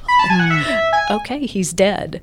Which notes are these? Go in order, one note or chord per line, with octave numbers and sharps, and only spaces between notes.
B5
A5
G#5
F#5
E5
G#5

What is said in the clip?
Like, Okay, he's dead.